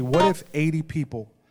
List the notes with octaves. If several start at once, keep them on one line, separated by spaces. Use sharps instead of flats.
F4
D#4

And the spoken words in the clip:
what if 80 people